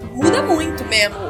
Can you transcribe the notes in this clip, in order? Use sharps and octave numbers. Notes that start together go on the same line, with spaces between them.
G2 G3 D#4 G4 C5 F#5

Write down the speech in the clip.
Muda muito mesmo